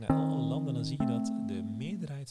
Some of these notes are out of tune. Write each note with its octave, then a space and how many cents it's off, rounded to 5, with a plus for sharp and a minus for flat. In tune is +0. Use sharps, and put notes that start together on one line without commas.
D#3 +0 C4 +30
A3 +0 C4 +0